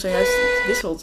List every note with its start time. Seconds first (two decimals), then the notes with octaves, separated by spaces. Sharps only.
0.12 B4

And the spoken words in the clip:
zijn juist, het wisselt,